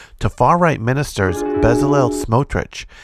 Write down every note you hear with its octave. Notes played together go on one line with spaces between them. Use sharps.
D4
G#4
F4
F#4
E4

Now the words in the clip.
to far right ministers Bezalel Smotrich